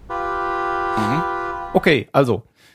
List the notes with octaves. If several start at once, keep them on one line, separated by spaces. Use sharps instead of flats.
F4 G4 B4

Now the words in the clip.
Mhm. Okay, also